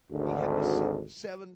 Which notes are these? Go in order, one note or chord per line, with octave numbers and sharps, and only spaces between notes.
G#1 D2